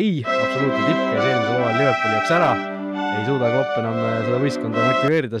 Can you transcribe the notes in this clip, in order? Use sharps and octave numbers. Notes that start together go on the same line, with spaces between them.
G3 C4 E4 C5 E5
C5 E5
D5 F#5
E5 G5
G3 D4
F#5 A5
D5 F#5
F#3 B3 D4 C5 E5
C5 E5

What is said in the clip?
ei, absoluutne tipp käis eelmisel hooajal Liverpooli jaoks ära, ei suuda Klopp enam seda võistkonda motiveerida